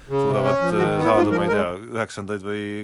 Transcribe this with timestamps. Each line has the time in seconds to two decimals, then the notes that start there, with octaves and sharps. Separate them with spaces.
0.09 C#3
0.27 C3
0.43 C#4
0.61 F3
0.78 D#3 F#4
0.97 B3
1.05 E4
1.13 G#2 F4
1.31 F3 A#4
1.48 G#3 A#4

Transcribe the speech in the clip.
suudavad äh, saada, ma ei tea, üheksandaid või